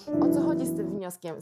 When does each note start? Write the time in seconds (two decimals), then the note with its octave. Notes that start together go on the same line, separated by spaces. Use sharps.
0.07 D4
0.13 F#2 E3 B3 E4